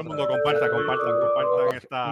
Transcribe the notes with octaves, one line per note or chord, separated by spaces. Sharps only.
D5 E6
A4 G6
A#4 F#6
E6
F4 C#6
D6
D5 D#6
A#4 D6
B4 C6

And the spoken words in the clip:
Todo el mundo comparta, compartan, compartan Ok, esta.